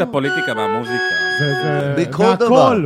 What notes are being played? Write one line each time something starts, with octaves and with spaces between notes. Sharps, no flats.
F#4 F#6
A4
F#4 G#6
F#4
F#4